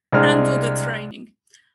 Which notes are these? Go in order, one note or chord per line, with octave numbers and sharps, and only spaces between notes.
C2 G#3 D4 F6